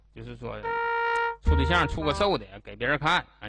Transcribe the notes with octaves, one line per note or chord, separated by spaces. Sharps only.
A#4
D#2 A#4
G3